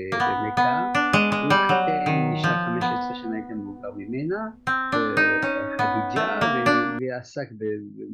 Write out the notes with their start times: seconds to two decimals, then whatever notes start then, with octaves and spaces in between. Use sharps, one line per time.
0.12 A#3
0.20 B3
0.57 B3
0.95 D4
1.13 G#3
1.32 G#3
1.50 G3
1.69 F#3
2.06 D#3
2.44 F3
2.81 B3
4.67 C4
4.92 D4
5.17 D#4
5.42 C#4
5.79 B3
6.16 A3
6.41 A#3
6.66 D4